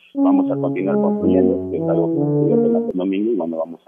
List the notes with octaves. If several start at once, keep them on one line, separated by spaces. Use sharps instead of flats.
C#4
C#3
G#3
F#2
E3
D3
A#3